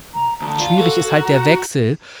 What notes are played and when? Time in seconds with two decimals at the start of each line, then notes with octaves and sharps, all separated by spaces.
0.14 A#5
0.42 D2 A5
0.60 F4
0.78 F#4 A4
1.03 A4
1.20 A#5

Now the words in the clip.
schwierig ist halt der Wechsel